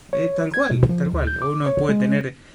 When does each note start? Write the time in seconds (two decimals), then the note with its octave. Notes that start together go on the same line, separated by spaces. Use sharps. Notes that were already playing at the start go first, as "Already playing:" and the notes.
0.13 C#5
0.54 G#6
0.71 B2
0.89 F3
1.13 D2
1.27 G6
1.42 D6
1.66 C#5
1.89 G#3